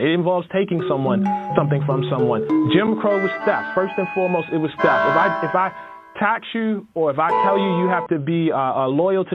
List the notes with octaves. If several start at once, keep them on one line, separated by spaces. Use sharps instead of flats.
F#4
G3
G#5
D3
F#4
A4
D#4
G4 E5
A3 D4
G#5
G3 A3 E4 C6
A3 B4